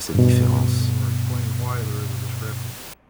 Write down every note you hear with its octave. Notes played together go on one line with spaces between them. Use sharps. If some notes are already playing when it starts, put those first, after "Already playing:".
G2 B2